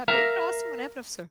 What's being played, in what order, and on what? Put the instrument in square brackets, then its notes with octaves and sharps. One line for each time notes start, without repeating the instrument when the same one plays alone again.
[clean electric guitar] A#4 E5 F5 A#5